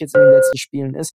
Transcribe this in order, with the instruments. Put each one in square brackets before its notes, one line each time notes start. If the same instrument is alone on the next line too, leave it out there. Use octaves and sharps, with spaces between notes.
[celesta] C5